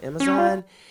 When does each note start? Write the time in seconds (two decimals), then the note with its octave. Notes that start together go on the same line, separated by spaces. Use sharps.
0.20 C#4
0.38 F4